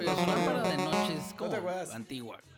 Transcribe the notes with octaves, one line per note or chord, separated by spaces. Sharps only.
F#3
F3
F#3
F3
F#3
F#3
F#3 G#3